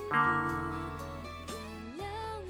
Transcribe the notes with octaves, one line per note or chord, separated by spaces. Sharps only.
D3 A#3